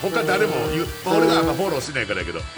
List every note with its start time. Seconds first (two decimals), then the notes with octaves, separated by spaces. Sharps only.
0.12 E3
0.19 D#3
1.10 E3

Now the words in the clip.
他誰も言う、まあ、俺があんまフォローしないからやけど、